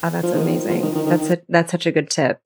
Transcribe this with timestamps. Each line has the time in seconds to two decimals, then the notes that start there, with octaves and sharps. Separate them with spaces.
0.23 F3
0.33 D#3
0.69 F3
0.83 D#3
0.95 D#3
1.06 D#3